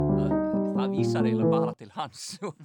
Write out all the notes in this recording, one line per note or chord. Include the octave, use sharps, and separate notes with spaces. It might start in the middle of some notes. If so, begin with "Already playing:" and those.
Already playing: D2
G3
D#4
G3
G3
A#2
A3
E3